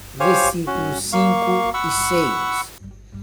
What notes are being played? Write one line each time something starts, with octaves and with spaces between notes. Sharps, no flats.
G4 C5 C#5 F5 G#5
C#4 F#4
A#3 F5 C#6
F#5 B5 C#6 E6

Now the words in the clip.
versículos 5 e 6.